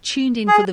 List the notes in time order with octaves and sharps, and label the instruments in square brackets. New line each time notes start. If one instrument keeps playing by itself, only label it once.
[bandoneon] G#4